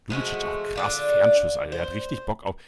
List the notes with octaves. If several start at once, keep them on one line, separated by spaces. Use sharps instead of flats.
F3 G#3 A3 F#4
D3 D4 F4
C5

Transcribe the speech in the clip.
Lubicic auch krass, Fernschuss, Alter. Der hat richtig Bock auf.